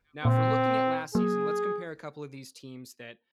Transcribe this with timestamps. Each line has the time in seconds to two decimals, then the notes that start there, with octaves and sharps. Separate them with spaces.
0.25 A#2 C4
1.15 F#3 A#3 G#4